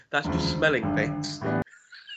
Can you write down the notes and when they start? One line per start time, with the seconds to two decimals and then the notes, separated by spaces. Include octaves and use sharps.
0.24 E1 D2 C#3 F3
0.83 G#1 G2 D3
1.41 A2 E3 G3 B3 D4